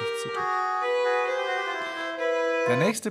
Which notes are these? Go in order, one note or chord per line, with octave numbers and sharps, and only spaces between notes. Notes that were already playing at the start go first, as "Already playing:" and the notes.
Already playing: G4 A#4
F#4 G#4
B4
F#4 G#4
G#4 C5
G4
F#4
G4
F4
E4
E4
E4 B4
F4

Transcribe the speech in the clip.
nichts zu tun. Der nächste